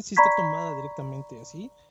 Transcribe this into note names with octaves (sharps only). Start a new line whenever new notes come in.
D5 A#5 B5 C#6 G#6 B6